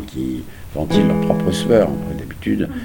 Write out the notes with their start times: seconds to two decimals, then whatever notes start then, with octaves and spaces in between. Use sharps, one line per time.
0.90 E3 G#3